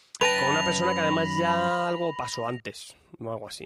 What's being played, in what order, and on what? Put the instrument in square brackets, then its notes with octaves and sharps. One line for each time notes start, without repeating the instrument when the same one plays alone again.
[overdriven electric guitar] F#2 G5 [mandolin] B4 A5 [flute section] B5 [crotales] A#6 F7